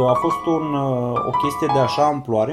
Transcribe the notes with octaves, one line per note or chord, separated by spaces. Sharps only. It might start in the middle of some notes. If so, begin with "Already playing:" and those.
Already playing: B5
D6
C#6
B5
C#6
D6
B5
C#6
G#5